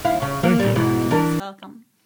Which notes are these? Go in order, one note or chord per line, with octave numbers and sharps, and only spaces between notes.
D#2 E4 F5
C#3
A#3
A#2 G3
G#2 B2 E3
E3 D4 A#4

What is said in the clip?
thank you. You're most welcome.